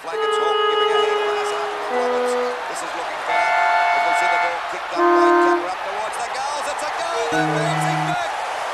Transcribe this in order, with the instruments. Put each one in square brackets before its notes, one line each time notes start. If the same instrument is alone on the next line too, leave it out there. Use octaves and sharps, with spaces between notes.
[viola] G#4 [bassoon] A4
[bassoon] B3
[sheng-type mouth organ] F5 F#5 A5
D#4 F4
[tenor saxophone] A#4
[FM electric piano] D#3 F#5
[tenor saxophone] D3
E4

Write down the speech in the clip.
flank. It's Hawke giving a hand pass over to Roberts. This is looking better. As we see the ball kicked up by Capper up towards the goals. It's a goal. They're bouncing back.